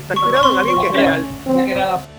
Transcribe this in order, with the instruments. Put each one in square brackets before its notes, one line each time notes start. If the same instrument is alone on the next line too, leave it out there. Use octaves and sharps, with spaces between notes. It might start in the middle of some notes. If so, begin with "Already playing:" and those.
[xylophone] C#6
C#6
[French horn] C4 [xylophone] C6
[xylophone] C#6
[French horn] C#4
C4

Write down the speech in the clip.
está inspirado en alguien que es real. Ya que era la.